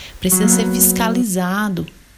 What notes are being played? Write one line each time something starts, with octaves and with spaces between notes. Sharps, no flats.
F#3
A#3
B3